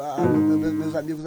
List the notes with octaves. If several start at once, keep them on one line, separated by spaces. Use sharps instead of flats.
F3
B2
D#3
G#2